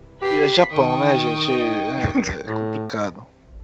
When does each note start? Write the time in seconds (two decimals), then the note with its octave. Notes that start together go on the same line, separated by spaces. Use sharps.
0.22 G4 B4 B6 C7
0.72 D#3 G5 C#6 D#6
1.50 D#4
2.47 A2